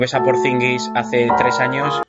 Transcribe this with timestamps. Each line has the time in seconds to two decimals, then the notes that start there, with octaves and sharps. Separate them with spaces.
0.13 A3 F#4 A4
1.29 A#4 D5 F#5 G5 B5
1.61 E4
1.81 C#4 F4 G#4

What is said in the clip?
ves a Porzingis hace tres años